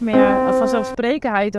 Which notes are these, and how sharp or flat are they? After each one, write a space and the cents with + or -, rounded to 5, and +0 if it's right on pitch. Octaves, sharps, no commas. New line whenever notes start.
C4 -20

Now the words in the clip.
meer vanzelfsprekendheid